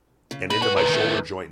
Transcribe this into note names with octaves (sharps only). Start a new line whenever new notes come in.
C#3
D#4 B4
F#4 B4 G#5
D2 A#2
D#3 A3